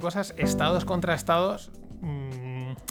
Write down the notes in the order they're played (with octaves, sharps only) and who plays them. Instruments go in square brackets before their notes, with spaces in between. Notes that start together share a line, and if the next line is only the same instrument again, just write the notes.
[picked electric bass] G1 G3 B3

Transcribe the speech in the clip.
cosas, estados contra estados, mm,